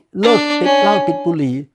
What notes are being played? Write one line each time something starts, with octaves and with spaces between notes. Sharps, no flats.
D4
C#4